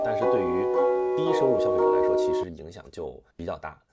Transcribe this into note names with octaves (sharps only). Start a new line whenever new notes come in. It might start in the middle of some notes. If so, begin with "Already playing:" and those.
Already playing: D4 G4 D#5
C#4 F#4 B4
C#4 F#4 B4
D#4 F#4 A#4
D#4 F#4 A#4